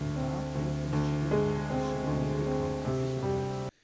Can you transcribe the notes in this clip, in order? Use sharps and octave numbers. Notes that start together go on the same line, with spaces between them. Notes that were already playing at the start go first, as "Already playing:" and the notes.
Already playing: D2
C4
D2
D2
G#3
C4
D2
C4
C3
G3